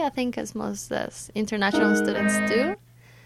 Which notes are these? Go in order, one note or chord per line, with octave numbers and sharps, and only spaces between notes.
G#3 D#4 A#4 F#5
G#1 D#4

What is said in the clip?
I think as most as international students do,